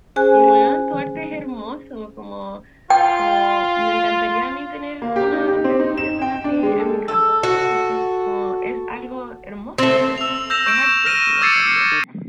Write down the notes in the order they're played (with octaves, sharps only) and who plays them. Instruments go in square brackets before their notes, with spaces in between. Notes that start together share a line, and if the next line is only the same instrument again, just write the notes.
[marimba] C#4 G#4 C5 G#5 F#6
[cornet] F4 [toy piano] G5
[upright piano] A#3
G4
D#4
G4
C4
D#4
E7
G5
D4
G#3
A4
[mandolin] A4
[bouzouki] F#4
A3 C4
[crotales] E6 F7
E6 G6 A#6 E7 F7
C#6 G6 D7 E7
F6 A#6 D7 D#7
D6 E6 G#6 A6 C7 C#7